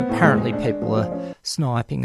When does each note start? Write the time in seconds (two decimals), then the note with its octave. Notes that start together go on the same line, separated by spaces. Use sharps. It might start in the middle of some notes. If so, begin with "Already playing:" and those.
Already playing: B3 C4
0.09 A2
0.23 G#3
0.38 G#3
0.53 D4
0.67 D4
0.82 F3
0.97 F3
1.12 C#4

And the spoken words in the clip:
apparently, people are sniping